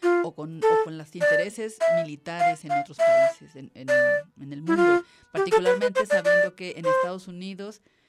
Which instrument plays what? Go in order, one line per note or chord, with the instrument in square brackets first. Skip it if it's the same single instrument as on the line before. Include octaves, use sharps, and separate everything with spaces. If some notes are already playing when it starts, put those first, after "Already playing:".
[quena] F4
A4
D5
E5
F5
F5
E5
D5
E4
F4
G4
A4
B4
B4
C5
D5
D5
C5